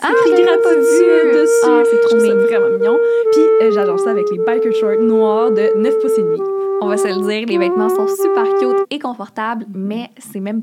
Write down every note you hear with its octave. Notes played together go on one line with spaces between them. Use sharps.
A#4
A#4
A4
G#4
G4
G#4
A4
G4
F#4
G4
F#4
F4
F#4
G4
G4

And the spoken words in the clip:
Ah, écrit pas vu. dessus. Ah, c'est trop mignon. vraiment mignon. Puis euh, j'agence ça avec les biker shorts noirs de 9 pouces et demi. On va se le dire, les vêtements sont super cute et confortables, mais c'est même